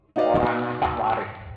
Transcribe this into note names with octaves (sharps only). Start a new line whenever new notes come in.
D#4 F#4 B4 D5 D#5 F5